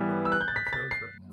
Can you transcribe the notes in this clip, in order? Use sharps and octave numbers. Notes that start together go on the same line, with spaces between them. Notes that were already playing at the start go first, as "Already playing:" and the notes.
Already playing: E3 G3 B3
E6
F#6
G6
A6
B6
B6
A6
C7